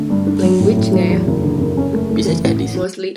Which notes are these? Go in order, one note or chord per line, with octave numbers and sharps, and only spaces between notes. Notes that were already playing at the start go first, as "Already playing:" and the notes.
Already playing: D3 A3
G2
D4
F#3
A2
A2
F#3
E2
F#1
D3
F#1
C#4
A3
A3
E3
A1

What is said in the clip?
language nggak ya? Bisa jadi sih Mostly.